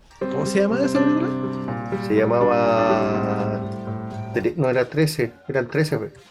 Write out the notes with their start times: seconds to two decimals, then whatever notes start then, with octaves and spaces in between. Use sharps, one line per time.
0.21 G3 C4
0.46 G3
0.70 C3
0.84 C4
0.95 C3 D4
1.18 C3
1.43 G3
1.68 A#2
1.92 G3
2.17 A#2
2.41 G3 D4
2.65 A#2
2.78 D4
2.90 G3
3.14 A2 C4
3.39 A2
3.63 A2
3.87 A2
4.11 A2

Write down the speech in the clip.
¿Cómo se llama esa película? Se llamaba. No, era 13, eran 13, weón.